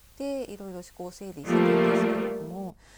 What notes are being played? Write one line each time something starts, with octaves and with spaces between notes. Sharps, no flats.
F3 G3 A3 A#3